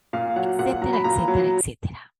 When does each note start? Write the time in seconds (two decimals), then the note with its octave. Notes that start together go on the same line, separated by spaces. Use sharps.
0.13 A#2 F5
0.36 F#3 F#5
0.59 A#2 F#5
0.82 F#3 A#5
0.93 B5
1.04 A#2 A#5
1.28 F#3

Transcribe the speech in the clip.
etcétera, etcétera, etcétera.